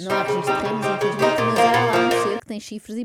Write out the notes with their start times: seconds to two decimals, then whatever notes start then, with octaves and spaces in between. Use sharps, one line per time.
0.10 G3 C4 D#4
0.28 C#3
0.47 G3 C4 D#4
0.65 C#3
0.82 G3 C4 D#4
1.01 C#3
1.19 G3 C4 D#4
1.38 A#2
1.56 F3 A#3
1.74 A#2
1.93 F3 A#3
2.11 A#2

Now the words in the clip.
Não há registro de renas, infelizmente, mas há lá um ser que tem chifres e